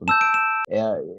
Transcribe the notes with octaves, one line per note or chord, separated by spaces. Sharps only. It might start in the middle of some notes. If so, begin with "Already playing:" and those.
A5 E6 G6 E7
D7
E7